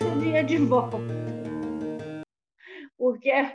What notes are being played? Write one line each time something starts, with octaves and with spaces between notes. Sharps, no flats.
A#2 A4
A#2
A#2
A#2
A#2
A#2
D#3
A#3
D#2
A#3
D#3
D#3